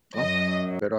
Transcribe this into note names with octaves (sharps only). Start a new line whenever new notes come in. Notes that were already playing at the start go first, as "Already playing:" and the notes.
F#2 F#3 D#5